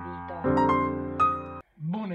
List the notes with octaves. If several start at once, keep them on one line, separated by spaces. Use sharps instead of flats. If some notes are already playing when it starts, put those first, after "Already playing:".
Already playing: F2
F2 D3 G3 C4
A#5
C6
D#6